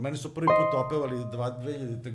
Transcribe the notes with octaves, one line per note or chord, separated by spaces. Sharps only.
D#5 C6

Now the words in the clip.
Meni su prvi put opevali 2000.